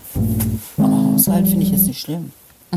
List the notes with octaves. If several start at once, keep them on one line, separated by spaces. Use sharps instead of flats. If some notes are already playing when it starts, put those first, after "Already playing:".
A#1 G2 A#2 A3
D#3 G#3 B3 C4
D1 F3 G3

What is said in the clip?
Aber Haushalt finde ich jetzt nicht schlimm.